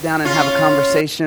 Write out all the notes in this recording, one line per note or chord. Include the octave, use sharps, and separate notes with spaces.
C#4 F4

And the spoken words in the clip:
down and have a conversation,